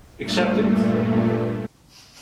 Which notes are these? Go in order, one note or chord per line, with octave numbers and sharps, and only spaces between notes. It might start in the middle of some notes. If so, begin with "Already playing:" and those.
G2 A#2 A3